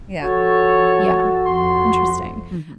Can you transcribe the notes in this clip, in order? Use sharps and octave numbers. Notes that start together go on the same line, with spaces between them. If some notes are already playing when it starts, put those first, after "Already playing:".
F3 F#4 A4 C#5
F2 C6